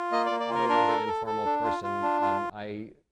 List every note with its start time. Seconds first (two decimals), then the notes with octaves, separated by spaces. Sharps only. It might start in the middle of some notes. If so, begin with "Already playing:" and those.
Already playing: F4
0.12 A#3 D#5
0.26 A#3 D5
0.40 D5
0.50 F4 A#4
0.69 D4 A#4
0.88 A4
1.07 A4
1.26 A4
1.45 D4
1.64 F4
1.83 F4
2.02 D4
2.21 F4